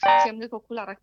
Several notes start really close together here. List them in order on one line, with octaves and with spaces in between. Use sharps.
G5 D5 A#5